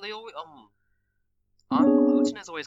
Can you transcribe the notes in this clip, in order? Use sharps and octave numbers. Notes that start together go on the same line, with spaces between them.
B3 C4 D4 G#4 C#5